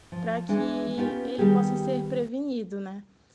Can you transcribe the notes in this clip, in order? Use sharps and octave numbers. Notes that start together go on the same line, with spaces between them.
F3
E3 G#3 D4
B3 C#4 D#4 F4 G4
D#3 G3 B3 G4 G#4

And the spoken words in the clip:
para que ele possa ser prevenido, né,